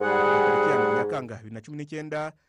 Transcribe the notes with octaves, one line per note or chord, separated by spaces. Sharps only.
G#2 G3 G#4 F#5